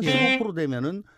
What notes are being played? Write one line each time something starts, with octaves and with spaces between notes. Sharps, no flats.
C4